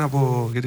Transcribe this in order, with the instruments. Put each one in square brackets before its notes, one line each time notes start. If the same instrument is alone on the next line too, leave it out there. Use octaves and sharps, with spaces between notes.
[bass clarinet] C#3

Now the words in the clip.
από. γιατί